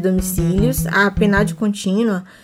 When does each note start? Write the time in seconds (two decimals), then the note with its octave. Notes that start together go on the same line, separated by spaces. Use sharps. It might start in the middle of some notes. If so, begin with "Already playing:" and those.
0.19 F#3
0.38 E3
0.58 D#3
0.78 E3
1.17 F3
1.37 E3